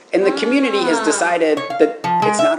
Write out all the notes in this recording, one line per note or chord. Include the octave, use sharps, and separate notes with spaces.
C#5
F5
F3
G#3
E5